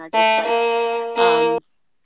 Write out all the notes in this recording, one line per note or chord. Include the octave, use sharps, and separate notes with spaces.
A3
A#3
A#3